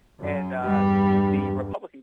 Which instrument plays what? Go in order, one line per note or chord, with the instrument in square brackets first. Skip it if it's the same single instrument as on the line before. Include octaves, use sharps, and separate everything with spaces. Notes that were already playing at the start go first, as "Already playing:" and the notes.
[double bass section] F#2
[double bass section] E2 G2 [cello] G3